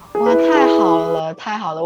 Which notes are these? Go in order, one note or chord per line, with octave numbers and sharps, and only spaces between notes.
G#4
E4 B4
G#4